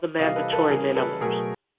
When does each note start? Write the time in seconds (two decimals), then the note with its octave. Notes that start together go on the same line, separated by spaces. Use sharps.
0.19 C3 E3 G3 D#5 F5
0.36 A4 B4
0.52 A4 B4
0.69 C#3 E3 G3 G#4 A#4
0.95 A4 B4
1.21 B2 F#3 A3 G#4 A#4